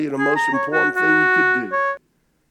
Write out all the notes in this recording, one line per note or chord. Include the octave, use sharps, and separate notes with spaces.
G#4
A#5
C#5
F#4
F#4
C#5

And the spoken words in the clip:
you the most important thing you could do